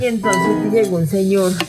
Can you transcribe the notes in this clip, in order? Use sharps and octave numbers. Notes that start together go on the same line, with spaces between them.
C3 B5
D#3 B3 D#4 G#4
C3